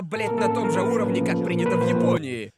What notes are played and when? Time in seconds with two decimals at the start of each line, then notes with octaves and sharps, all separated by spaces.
0.15 A2 A4
0.27 A#3 A#4
0.38 A4
0.45 C#4
0.60 F3 A#4
0.75 A2 B4
0.90 A#3
1.06 C#4
1.21 F3
1.36 A#2
1.51 A#3
1.59 A#4
1.65 A#2 B4
1.81 F3 C5
1.96 A#2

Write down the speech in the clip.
блядь, на том же уровне, как принято в Японии.